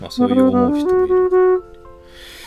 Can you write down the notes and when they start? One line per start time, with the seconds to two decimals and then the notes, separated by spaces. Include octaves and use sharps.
0.17 B3
0.29 B3
0.35 C4
0.51 B3
0.68 D4
0.85 F#4
1.08 F#4
1.30 F#4